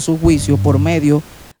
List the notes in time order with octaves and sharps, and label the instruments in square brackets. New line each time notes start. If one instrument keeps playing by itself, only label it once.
[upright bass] G2